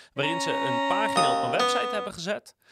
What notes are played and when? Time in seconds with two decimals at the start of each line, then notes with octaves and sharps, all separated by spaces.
0.18 C#4 A#5
1.16 D#2 D#6
1.60 B3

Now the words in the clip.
waarin ze een pagina op een website hebben gezet.